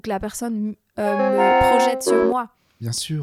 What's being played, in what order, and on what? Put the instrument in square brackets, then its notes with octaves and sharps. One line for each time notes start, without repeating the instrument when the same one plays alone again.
[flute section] C#5 G#5
[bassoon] C4
[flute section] F4 F#5 A#5
[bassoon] F#2 [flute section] E4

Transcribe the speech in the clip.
que la personne euh, me projette sur moi Bien sûr.